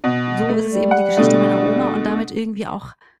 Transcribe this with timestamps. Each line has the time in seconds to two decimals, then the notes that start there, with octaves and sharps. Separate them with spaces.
0.04 B2
0.49 A3
0.72 G3
0.91 F#5
1.17 B2 D3 A3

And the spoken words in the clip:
so ist es eben die Geschichte meiner Oma und damit irgendwie auch